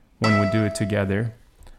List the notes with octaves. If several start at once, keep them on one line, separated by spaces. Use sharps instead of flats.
E5